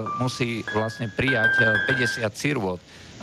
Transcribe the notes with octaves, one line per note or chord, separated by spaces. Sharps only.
D6
G#6
G6
G6
G6
G#6
G6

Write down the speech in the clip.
musí vlastne prijať 50 sirvot.